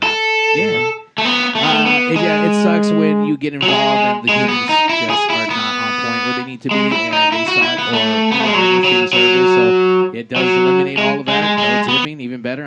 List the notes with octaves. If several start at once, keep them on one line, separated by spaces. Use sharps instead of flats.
A4
A3
B3
A3
B3
A3
B3
G#3
F#3
G#3
G#3
B3
D#4
E4
G#4
E4
B3
G#3
E4
D#4
E4
F#4
E4
B3
A3
B3
A3
G#3
F#3
F#3
F#3
F#3
G#3
G#3
G#3
G#3
B3